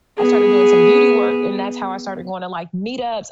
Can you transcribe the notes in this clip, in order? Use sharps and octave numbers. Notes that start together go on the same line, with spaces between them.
B3 G#4